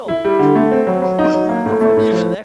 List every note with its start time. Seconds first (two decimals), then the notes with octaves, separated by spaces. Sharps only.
0.08 E4
0.24 G3
0.39 D3
0.56 A3
0.71 C4
0.87 F#3
1.02 F#3
1.19 D#4
1.34 F#3
1.49 A#3
1.66 A2
1.81 A3
1.97 A2
2.12 F3